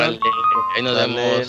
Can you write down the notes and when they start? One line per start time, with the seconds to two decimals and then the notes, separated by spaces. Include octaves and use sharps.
0.22 C#6
0.33 D#6
0.44 D#6
0.55 C6